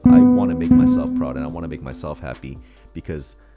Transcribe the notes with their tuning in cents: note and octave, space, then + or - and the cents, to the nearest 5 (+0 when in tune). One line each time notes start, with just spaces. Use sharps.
B3 +10
B3 +45